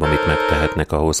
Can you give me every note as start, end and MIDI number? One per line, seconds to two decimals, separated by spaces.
0.04 0.78 63
0.04 0.78 69
0.04 0.78 70
0.04 0.78 72
0.04 0.78 73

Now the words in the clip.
amit megtehetnek ahhoz